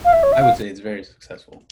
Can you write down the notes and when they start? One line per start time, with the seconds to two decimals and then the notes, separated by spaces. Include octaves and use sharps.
0.05 F5
0.12 E5
0.23 C#5
0.32 E5
0.41 F5